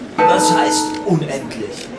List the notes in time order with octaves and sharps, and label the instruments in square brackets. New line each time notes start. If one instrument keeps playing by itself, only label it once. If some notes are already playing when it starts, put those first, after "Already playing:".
[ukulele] D#4 A4 B4 A5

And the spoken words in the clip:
Was heißt unendlich?